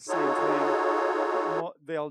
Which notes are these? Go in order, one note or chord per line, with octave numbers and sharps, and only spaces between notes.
D#4 F4 F#4 G#4 A4 C#5